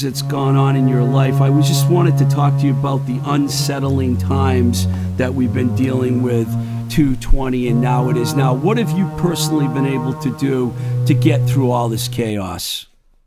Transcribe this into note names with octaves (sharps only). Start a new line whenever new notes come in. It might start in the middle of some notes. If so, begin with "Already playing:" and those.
C#3
D#3
C#3
F#2
G#2
A#2
C#3
D#3
C#3
D#3
B2